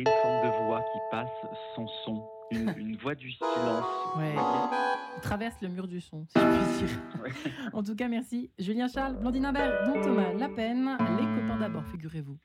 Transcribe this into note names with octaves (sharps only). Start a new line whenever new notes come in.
A4 E5 A5
E4 F4 G#4 A#4 B4
F#4
A#3 B3 C#4 D4 F4 G#4
B4 G5 G#5
B2 E3 G3
G1
B4 D5 D#5
G3 A4
A2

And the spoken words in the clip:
une forme de voix qui passe sans son, une, une voix du silence. Vous voyez? Il traverse le mur du son, si je puis dire. en tout cas, merci. Julien Charles, Blandine Imbert, Don Thomas, La Peine, Les copains d'abord, figurez-vous.